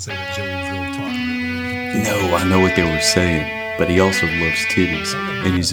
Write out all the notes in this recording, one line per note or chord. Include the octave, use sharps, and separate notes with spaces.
C#4
B3
A3
F#3
G3
A3
C#4
B3
A3
G3
F#3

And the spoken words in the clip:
say that Joey was really talkative, and then he became. No, I know what they were saying, but he also loves titties, Oh, no, he and he's